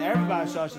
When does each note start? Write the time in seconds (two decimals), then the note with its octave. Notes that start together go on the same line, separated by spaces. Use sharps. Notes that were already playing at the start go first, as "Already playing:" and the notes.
Already playing: D4
0.15 F3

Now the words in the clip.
everybody Shasha